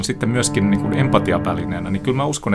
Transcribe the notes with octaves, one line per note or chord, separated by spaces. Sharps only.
G#2 D3